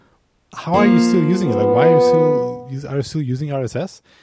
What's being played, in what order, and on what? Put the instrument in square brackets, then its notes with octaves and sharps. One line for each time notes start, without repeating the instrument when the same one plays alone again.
[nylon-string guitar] F3 A#3
[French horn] B3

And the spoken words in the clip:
how are you still using it? Like, why are you still are you still using RSS?